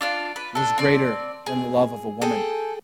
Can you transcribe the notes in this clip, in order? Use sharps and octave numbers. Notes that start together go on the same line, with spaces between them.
D4 F4 D5
B4
D4 A4
C4 D5
G#4
G#4 A4 G5